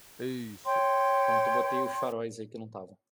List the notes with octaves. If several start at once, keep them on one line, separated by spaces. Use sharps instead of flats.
C#5 G5 C6